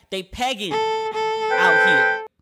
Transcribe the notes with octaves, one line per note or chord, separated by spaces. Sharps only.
A4
A4
C4 B4 G5